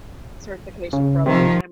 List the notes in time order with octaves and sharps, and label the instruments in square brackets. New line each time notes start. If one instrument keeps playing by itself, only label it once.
[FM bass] C#3
[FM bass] C3 [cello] D#3 F3